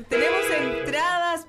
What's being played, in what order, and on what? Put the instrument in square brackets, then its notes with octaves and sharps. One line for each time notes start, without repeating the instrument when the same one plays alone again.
[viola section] E4 G#4 B4 [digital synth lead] A#4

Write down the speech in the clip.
Tenemos entradas